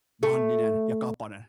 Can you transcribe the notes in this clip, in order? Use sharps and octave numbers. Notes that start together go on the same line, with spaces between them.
A3